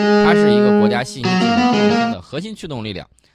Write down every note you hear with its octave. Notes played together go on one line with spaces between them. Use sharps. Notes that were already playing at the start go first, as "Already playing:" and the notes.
Already playing: G#3
F#3
A#3
B3
G#3
A#3